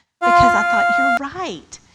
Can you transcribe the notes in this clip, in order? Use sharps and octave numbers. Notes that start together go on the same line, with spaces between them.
F4 F5